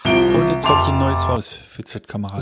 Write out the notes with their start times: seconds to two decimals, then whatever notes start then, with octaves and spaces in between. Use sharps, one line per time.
0.05 C2 F3 D7 G7
0.63 F1 A5 C6 D6 F7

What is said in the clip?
Kommt Und- jetzt, glaube ich, ein neues raus für Z-Kameras.